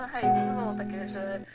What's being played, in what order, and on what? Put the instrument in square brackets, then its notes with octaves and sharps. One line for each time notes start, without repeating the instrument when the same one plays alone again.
[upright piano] B2 G#3 B3 F#5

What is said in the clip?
hej, to bolo také, že,